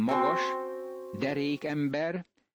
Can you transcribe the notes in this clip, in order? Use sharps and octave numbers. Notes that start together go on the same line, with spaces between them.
C4 C#4 F#4 A4 C5 G5